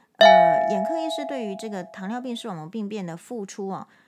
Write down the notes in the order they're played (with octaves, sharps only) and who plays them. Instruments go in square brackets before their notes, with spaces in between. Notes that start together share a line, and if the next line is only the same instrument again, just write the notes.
[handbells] E5 F5 G#5